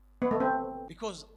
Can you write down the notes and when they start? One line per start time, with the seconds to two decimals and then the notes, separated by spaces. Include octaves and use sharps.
0.22 B3
0.31 A3
0.40 C4